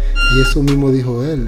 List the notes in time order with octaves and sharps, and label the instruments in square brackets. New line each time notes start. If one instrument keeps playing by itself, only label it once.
[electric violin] F6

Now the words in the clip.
Y eso mismo dijo él.